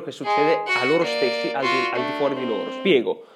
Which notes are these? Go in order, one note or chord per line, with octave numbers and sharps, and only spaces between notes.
G#3 G#4
F#4 F#5
A#3 D5
F4 F#4
A3 D4
C4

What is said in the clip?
che succede a loro stessi al di, al di fuori di loro. Spiego,